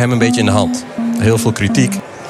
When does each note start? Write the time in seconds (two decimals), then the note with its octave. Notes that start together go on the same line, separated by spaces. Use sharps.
0.21 B3
0.98 A#3
1.69 A#3
1.76 G3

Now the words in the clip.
hem een beetje in de hand. Heel veel kritiek